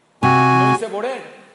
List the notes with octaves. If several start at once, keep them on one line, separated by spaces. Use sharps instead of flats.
C3 F#4 G#5